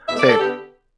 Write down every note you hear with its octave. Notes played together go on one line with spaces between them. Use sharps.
E2 B2 A3 E5
D5
A4
D3 B3 G4